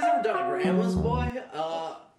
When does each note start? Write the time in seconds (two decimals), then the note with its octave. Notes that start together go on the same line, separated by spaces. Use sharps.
0.02 F5
0.34 F#4
0.64 F#3
0.96 D#2